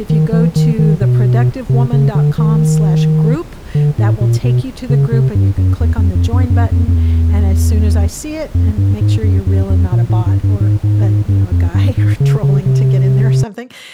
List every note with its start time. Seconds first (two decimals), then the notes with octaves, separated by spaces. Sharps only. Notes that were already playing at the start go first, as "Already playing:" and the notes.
0.10 D#3
0.33 E3
0.56 D#3
0.79 D#3
1.01 B2
1.69 C3
1.93 C#3
2.15 D3
2.38 D#3
3.75 D3
3.98 A2
4.21 A#2
4.44 B2
4.90 C#3
5.12 C3
5.35 G2
5.58 F#2
5.80 E2
5.98 F2
6.15 F2
6.33 F#2
6.50 F#2
6.72 F2
6.88 F2
6.95 E2
8.54 F2
8.78 G2
9.01 G#2
9.23 F#2
9.47 F#2
9.70 F2
9.92 A#2
10.10 A2
10.26 G2
10.43 G2
10.60 G#2
10.83 G#2
11.02 A2
11.06 G#2
11.28 G2
11.51 F2
11.74 G2
11.97 G#2
12.20 C#3
12.43 C#3
12.66 C3